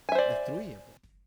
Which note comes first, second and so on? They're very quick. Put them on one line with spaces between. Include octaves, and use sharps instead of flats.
G#5 E5 C5 D5